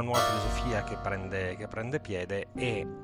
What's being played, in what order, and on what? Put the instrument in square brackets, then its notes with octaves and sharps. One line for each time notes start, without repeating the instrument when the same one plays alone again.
[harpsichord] D#4 F4 F#4 A#4 D5 E5